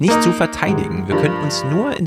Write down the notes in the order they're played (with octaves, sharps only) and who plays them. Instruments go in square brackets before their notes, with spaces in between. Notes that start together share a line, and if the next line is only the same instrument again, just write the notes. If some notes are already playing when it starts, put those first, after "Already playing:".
[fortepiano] A#3 D#4
[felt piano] G#1 G3 G#3
[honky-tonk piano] G2 [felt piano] F3 A#4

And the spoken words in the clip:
nicht zu verteidigen. Wir können uns nur in